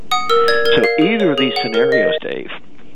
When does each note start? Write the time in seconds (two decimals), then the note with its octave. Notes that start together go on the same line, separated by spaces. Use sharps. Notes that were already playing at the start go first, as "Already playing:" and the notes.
0.11 F#5 D#6
0.30 A#4 E6
0.48 D5 G#6
0.65 A#4 G#6
0.84 F5
1.01 G#4
1.20 C#5
1.38 G#4
1.56 F#5
1.74 A#4
1.92 D#5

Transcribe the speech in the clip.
So either of these scenarios, Dave,